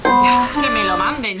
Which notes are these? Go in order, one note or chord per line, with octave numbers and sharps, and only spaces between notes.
B3 C5
D4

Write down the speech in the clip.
Ya. Que me lo manden.